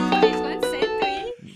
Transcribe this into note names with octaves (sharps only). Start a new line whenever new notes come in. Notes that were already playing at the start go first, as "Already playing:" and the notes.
Already playing: F#3 B3 D#4
G4
A4
B4
A4
G4